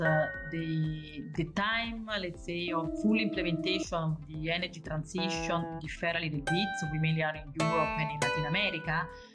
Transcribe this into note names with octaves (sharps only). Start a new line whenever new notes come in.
C#5 F#6 A#6
D#4 E4
E3
G5
A3
B4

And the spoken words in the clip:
uh, the the time, let's say, of full implementation of the energy transition differ a little bit. So we mainly are in Europe and in Latin America,